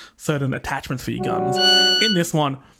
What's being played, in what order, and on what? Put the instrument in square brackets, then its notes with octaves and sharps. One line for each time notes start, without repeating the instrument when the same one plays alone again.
[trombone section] F#3 G3 F#4
[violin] F#6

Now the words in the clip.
certain attachments for your guns. In this one,